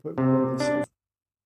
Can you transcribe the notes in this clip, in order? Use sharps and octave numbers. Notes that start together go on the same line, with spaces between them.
C3
D4